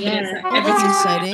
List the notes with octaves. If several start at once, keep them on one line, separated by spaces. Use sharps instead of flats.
F#4
F4
G#4
G4